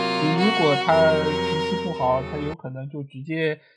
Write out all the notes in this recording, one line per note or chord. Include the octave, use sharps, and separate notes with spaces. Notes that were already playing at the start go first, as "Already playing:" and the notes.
Already playing: C3 F#3 A#3 F4
F#4
F2 C3 F#3 A#4
D#2 C#3 F#3 A4